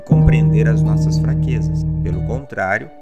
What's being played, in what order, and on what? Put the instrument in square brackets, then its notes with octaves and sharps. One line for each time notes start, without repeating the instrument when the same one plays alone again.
[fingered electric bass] D1 D#3